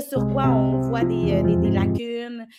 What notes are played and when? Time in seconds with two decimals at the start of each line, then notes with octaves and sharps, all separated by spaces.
0.16 C2 C3 G#3
0.44 C3
0.72 C4
1.01 F3
1.23 E2 E3
1.30 G#3
1.44 F2 F3
1.58 C3
1.65 G#2 G#3